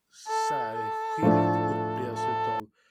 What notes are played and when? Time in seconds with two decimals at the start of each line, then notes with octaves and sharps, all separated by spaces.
0.28 A4
0.75 A4
1.22 A2 F3 A3 D4
2.15 A4